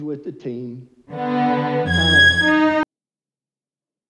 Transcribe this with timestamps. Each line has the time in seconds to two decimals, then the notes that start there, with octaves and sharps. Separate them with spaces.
1.11 D3 B3
1.89 F2 G#6
2.44 D#4